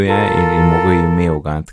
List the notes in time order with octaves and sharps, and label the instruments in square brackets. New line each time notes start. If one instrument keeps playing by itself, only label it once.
[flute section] F4 A4 A#4